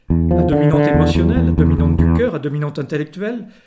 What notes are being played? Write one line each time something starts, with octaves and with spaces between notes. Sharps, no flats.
E2
F3
D3
D3
E2
E2
E2
E2
E2
E2